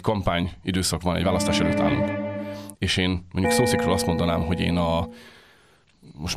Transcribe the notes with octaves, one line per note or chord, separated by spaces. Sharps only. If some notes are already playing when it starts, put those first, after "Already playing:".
G#2 D4
A#3 B4 G#5 A#6 D7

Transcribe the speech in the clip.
kampány időszak van, egy választás előtt állunk, és én mondjuk szószékről azt mondanám, hogy én a most